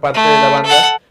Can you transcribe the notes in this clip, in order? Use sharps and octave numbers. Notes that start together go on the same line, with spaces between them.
A3
A4 F#5